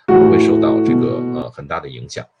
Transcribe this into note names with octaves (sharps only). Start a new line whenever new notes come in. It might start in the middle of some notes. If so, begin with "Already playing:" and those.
A2 E3 F#4
B2